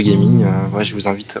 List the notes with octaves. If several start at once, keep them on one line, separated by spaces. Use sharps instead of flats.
B2 F3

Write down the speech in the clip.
gaming, euh, ouais, je vous invite.